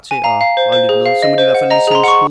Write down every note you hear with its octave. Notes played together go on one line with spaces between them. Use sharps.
G#5
F5 A#5
F5
C5
C5
G#4
F5
D#5
C5
F#5
D#5 A#5
G#4 A#5
C6
F#5 C#6